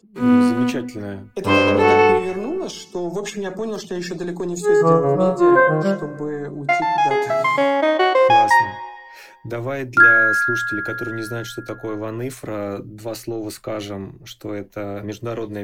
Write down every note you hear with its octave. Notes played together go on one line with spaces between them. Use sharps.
B3
G2 C5
F#4 A4
G#4
E3
C#3
F#3
F4
C5
D#3
G3
F5
A5
G#5
G#4
E5
C6
C#4
D#4
F#4
C5
G#5
A#5
F6 G#6